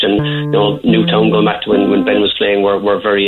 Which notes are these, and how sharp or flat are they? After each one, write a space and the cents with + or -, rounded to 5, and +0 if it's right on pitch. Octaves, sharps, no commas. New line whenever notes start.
D3 +10
F3 -40
C4 -10